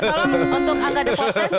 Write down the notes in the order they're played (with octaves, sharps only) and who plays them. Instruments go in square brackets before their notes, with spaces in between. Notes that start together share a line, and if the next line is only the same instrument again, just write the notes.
[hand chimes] C#4 [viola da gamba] F4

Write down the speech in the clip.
tolong untuk Angga The Podcast